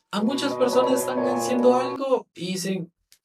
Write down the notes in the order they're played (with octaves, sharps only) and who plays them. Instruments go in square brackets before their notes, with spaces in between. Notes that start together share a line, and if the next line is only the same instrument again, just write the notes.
[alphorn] B2
[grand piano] D#5
C#5
B4
C#5
[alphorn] A#2 [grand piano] C#5
[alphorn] B2